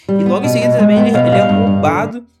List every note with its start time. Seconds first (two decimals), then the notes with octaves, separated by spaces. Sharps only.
0.09 G3
0.26 B3
0.44 B2
0.62 B2
0.78 G#3 G#5
0.96 B3 G5
1.14 B2 F5
1.31 G3 F5
1.49 G2
1.67 G2
1.85 D3